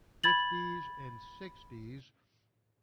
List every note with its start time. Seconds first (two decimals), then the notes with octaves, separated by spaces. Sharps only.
0.24 B5 G#6 A6 F#7